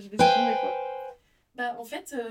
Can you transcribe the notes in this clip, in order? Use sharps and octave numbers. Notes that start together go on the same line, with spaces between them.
B4 C5 F5 G5 G#5